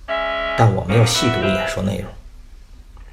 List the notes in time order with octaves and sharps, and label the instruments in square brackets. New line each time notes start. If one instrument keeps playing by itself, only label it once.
[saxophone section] G#3 C#4 D5 E5
D3 D#3 F3 A#3 C4 C#4
E2 F#4 B4 E5
F4 G4 B4 C5 E5